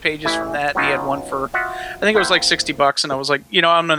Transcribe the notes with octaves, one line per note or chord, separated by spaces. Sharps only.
A1 E3 C#4 E4 G#5
F#3 B3 C#4 D#4 F4
F4 F#4 D#5 E5 F#5
A#3 E4 C5 E5 F#5 G5